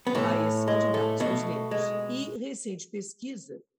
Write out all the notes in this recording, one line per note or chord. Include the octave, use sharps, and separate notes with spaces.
B3
A2 E3 A3
G#3
A3
B2 A3
G#3